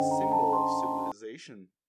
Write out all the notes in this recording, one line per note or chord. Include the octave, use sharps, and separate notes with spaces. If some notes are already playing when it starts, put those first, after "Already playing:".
Already playing: F#2 D3 C5 D#5 F#5 G5
A#5
A#5
A5
C6